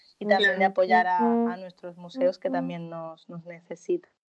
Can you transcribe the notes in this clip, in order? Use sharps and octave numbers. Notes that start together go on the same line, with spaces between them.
G#3
G3
A3
A#3
C4
C4